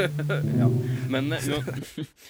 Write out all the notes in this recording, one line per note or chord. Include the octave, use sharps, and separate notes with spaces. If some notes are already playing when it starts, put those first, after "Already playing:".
Already playing: D3
A2
B2
C3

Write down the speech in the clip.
ja. Men eh, i